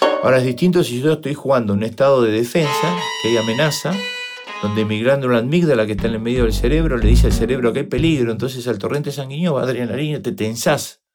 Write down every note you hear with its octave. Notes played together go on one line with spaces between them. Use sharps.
D4 D#4 C#5
G#3 A4
A#5 B5
B4
G#3
F#3 G3
F#1
A1
F#3 A#3
B2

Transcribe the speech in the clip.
Ahora es distinto si yo estoy jugando en un estado de defensa, que hay amenaza, donde mi glándula amígdala que está en el medio del cerebro le dice al cerebro que hay peligro, entonces al torrente sanguíneo va adrenalina, te tensás.